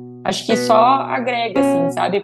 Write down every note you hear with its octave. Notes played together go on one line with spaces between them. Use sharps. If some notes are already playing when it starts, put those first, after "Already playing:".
Already playing: B2
B2 B3
B2 C#4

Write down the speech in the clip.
acho que só agrega, assim, sabe?